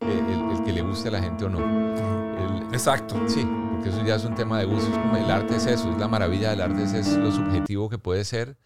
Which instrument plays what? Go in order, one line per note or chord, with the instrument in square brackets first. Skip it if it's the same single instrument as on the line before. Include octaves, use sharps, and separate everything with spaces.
[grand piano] A2 A#3
A2
A2
A2
A2 A3
A2
A2
A2
A2 A#3
A2
A2
A2
A2 A#3
A3
A3
A2
A2 A#3
A2
G2
G2
D#3 D4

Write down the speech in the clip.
Eh, el, el, que le guste a la gente o no. Ah. El, Exacto. Sí, porque eso ya es un tema de gusto. Es como, el uh -huh. arte es eso, es la maravilla del arte, es, es lo subjetivo que puede ser.